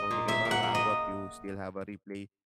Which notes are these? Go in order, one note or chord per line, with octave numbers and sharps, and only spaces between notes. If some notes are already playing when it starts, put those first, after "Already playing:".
Already playing: D#5
A#2
A#2 E5
A#3
F#5
A#3
D#5